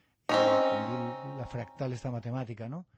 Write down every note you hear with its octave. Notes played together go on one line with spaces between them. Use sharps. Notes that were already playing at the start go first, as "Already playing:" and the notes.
C4 C#4 D#4